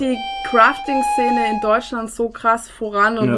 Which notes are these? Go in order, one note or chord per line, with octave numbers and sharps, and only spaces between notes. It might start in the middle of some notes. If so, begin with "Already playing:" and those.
G5
G#5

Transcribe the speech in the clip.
ja. die Crafting-Szene in Deutschland so krass voran und Ja.